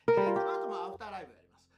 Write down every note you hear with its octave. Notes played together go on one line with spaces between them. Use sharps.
A#4
G3
F4
G4